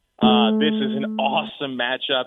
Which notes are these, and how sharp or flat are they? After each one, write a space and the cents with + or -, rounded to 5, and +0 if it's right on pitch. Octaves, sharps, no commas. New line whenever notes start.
A3 -25